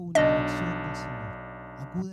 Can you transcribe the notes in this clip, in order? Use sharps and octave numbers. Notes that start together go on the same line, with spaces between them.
B1 D4 D#5